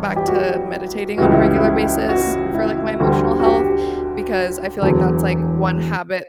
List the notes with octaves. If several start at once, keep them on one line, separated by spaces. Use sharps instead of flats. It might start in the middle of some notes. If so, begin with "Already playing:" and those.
Already playing: A1 G2
G4
F#4
C#2 C#3 E3 G3 F#4
E4
E4
F#4
E4
D2 D3 G3 F#4
F#4
G4
E1 E2 D3 F#3